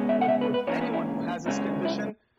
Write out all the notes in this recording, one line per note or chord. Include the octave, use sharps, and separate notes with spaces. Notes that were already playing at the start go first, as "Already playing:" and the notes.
Already playing: C#2 B2 G#3 C#4
E5
F#5
E5
B4
B4
G#2 E3 A#3 C#4 C#5
B4
E4
F#2 C#3 G#3 C#4
E4